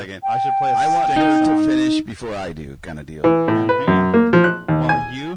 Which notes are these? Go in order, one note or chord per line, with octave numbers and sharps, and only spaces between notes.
G5
D#4 D#5
E3
A2
B4
F#2
A#3
F3
F#6
D#2
G#5